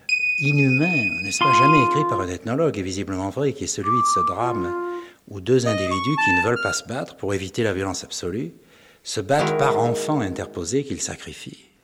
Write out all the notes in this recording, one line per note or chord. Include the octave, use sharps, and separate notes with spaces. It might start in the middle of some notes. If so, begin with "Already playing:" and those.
D#7
F4 C6
D6
F4
D#5
C#6
A5
F6
D#3 G#3 E4 F#4 A#4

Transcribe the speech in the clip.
inhumain, n'est-ce pas, jamais écrit par un ethnologue, et visiblement vrai, qui est celui de ce drame où deux individus qui ne veulent pas se battre pour éviter la violence absolue, se battent par enfants interposés qu'ils sacrifient,